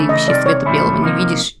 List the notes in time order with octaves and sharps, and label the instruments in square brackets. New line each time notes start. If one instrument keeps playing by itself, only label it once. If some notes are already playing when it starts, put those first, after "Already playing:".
Already playing: [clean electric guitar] C#3 E3 A3 C#4
[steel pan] D#5
[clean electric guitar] C2 C3 D#3 [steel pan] D5
[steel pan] C#5
[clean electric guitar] A#2 F3 A3 C#4 E4
C3 F3 A#3 D#4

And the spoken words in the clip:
и вообще света белого не видишь,